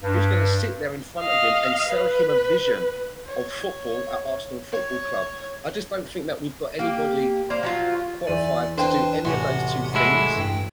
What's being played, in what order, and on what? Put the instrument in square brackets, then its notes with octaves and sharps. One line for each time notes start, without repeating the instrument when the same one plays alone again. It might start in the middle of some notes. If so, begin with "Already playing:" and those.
[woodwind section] G2
[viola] D#5 F5
B4
[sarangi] C#5
C#5
[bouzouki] A#3 G4
A#3 C5 D5 F5
F3 F#3 F4
[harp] E2 D#7 [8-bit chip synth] D5
[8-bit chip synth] D4 B4 [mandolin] C5 G5
[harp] A1 G#5 [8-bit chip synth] C3 F#5 C6 [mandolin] F#4 C#5
[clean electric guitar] A2 G#3 E4
[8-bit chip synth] G2 G5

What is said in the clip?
Who's going to sit there in front of him and sell him a vision of football at Arsenal Football Club? I just don't think that we've got anybody qualified to do any of those two things.